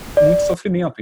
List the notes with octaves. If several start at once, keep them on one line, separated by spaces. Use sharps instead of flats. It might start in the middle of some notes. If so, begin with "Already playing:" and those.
D5